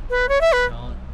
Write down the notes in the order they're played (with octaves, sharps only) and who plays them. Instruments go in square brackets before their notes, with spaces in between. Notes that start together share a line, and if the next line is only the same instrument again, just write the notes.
[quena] B4
C#5
E5
B4